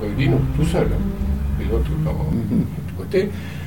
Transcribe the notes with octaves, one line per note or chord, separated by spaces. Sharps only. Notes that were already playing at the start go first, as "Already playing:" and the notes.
C3
C#2
E3
F#1
G3
C#2
B1
D#3
C2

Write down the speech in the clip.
réunions, tout seul, hein, les autres étant de l'autre côté,